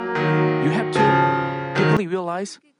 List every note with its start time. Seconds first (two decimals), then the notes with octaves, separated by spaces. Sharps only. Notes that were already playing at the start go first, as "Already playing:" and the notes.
Already playing: F#3 A#3
0.15 D#3 F#3
0.95 C#3 F3
1.75 D#3 F#3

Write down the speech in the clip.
You have to deeply realize